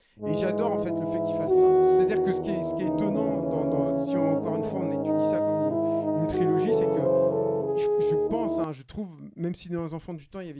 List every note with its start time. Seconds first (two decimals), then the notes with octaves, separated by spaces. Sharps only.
0.18 G#2 E3 G#3
0.84 E4
1.48 E2 D#3 F#4
2.13 F#4
2.45 E4
2.77 D#2 C#3 E3 D#4
3.09 C#4
3.43 C#4
4.07 G#2 D#3 C#4
4.40 A3
4.71 C#4
5.05 D#4
5.37 G#2 D#3
5.69 E4
6.01 D#4
6.33 F#4
6.65 F#2 C#3 E3 A4
6.99 C5
7.31 A4
7.63 G#4
7.96 D#2 D#3
8.28 E4